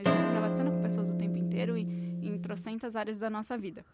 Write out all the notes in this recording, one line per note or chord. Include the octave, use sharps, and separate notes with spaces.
F3 G#3 C4 D4 E4 C5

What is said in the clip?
A gente se relaciona com pessoas o tempo inteiro e em trocentas áreas da nossa vida.